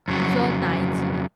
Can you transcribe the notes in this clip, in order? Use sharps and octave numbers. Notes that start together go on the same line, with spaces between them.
F2 C#3 F#3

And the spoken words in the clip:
你说哪一集？